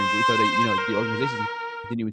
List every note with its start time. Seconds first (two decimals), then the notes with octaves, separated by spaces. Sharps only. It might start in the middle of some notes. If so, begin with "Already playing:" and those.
Already playing: C5
0.78 A#4